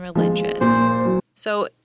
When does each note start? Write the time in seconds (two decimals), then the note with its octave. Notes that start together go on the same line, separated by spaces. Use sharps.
0.15 F3 G#3
0.61 A#2 C5
1.05 F#3